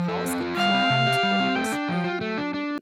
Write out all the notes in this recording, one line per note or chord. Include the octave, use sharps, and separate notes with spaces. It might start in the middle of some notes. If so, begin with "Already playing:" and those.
Already playing: F3
A4
C4
F4
G3 F5
C4
C3
G4
G3
C4
A3 G5
D4
F3
F4
A3
D4
D4